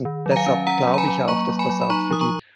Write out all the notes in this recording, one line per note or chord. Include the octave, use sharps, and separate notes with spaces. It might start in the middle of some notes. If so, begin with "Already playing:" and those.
D#3
F#3
A#5
F5 G#5
C#4
C#4 F#5 A#5
F#3
A#5
G#5 B5
F#3
A#3 A#5 C#6
F#3
G#5 B5
F#3
B5
D#4 A#5 C#6
F3 D#6
A#5 C#6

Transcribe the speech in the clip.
Und deshalb glaube ich auch, dass das auch für die